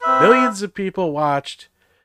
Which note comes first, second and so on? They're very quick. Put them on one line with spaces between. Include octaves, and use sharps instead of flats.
B4 E5 C4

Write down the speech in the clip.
millions of people watched